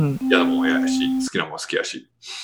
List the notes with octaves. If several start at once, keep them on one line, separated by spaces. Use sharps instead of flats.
C4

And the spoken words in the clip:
うん嫌なもんは嫌やし、好きなもんは好きやし。